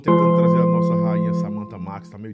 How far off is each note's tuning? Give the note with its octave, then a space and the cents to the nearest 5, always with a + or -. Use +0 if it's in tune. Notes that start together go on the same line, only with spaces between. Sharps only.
F3 -40 G#3 +5 C6 +0